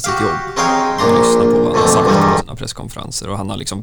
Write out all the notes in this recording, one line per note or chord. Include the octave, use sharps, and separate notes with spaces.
F#4 G4 F5
C4 D#4 G#4 C#5 F5 G5
A#1 A#2 D4 A#5 C6
F2 B2 D3 A3 C4
E2 G2 D3 G3 D#4